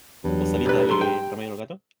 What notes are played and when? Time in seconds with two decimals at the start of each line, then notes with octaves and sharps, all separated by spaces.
0.24 E2 G2 F#3
0.66 B1 G4 B4
0.89 F#3 C6
1.01 G5